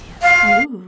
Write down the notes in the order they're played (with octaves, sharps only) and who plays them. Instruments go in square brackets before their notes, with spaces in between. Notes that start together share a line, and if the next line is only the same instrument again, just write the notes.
[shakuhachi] F5